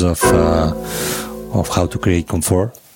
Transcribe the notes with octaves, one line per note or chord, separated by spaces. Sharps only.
A1 A3 F#4 B4 C5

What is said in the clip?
of uh, of how to create comfort